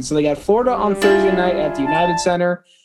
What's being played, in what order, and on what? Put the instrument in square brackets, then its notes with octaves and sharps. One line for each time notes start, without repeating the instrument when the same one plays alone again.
[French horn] G3
[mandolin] D4 [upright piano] E4 F4 G#4
[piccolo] A5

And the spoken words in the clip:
So they got Florida on Thursday night at the United Center,